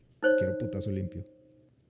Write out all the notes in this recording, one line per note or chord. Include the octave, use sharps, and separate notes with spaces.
D#4 C5 C#5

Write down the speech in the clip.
quiero putazo limpio.